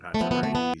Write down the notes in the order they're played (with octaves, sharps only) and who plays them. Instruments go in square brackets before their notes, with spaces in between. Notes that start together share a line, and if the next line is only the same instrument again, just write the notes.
[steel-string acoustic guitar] A3
F3 B3
B3
D3
A3
B3